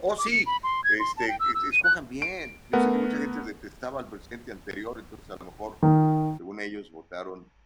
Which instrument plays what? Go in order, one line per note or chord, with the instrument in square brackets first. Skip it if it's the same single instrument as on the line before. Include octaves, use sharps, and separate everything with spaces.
[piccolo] D6
C#7
B5
C6
G#6
C6
A5
G5
E6
E6
D#7
F#6
[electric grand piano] D7
A3 B3 A#4 F#5
[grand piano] D#3